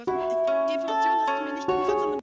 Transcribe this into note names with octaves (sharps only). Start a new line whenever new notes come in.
E4 F#4
C#4
A4
C#4
F#4 C#5
G#4